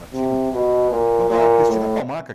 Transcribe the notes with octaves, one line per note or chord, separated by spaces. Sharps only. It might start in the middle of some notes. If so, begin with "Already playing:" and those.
C3
B2
A#2
A#2
A2